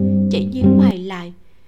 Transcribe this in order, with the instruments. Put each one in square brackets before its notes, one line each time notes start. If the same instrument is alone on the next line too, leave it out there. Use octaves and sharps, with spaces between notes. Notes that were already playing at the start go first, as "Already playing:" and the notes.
Already playing: [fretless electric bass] G2 G3 C4
G2 G3 C4